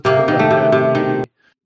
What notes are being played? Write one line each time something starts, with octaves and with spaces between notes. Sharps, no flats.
C3 A#3
D#3
A3
C3
C3
D#3